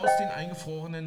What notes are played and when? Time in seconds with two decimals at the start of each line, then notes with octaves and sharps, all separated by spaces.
0.04 C5 D#5 G5